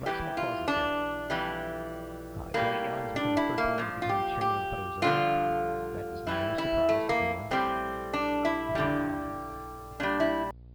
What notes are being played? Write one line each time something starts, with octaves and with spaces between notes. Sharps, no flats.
E2 C3 E3 G3 G4
F4
D4
F2 E3 G3
A2 G3 A#3
D4
E4
A#3
A#2 F3
F4
G4
G4
G2 D3 F3 F4
A2 E3 G3 E4
E4
A3
A#3
A2 G3 C4
D4
E4
G2 D3 G3
A#2 G3 D4
E4